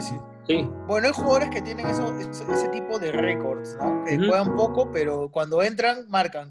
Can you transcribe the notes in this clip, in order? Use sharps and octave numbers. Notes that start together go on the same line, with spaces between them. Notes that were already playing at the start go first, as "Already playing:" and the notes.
Already playing: A#2 G#3 C#4
F#2 E3 G#3
E2 D#3 G#3 C#4 G#4
C#3 G#3 B3 D#4
F#3 C#4 F#4 B4
A#2 A#3 E4 A#4
E3 G#3 C#4
E2 C#3 F#3 A#3 C#4